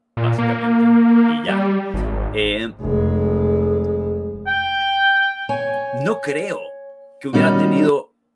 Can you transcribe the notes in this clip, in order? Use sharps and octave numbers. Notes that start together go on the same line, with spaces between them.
A#2
A#3
G3
G#1
F1 G#3
G5
C#5 G#5
D#3 G3 C#4 D#4 F#4